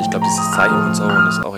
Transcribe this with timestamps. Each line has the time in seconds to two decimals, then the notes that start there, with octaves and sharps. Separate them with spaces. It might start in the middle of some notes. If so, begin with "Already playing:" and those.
Already playing: A2 F3 G5
0.22 A#5
0.38 D#6
0.53 F6
0.69 A2 F3 D#6
1.09 F6
1.17 D#6